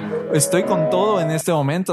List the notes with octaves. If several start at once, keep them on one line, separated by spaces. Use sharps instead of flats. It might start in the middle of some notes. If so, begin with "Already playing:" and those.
Already playing: G#2 E3 G#3
A#4
B4
C#5
C#3 G#3 B3 E4 G#4 D#5
F#5
E5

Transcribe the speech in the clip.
estoy con todo en este momento.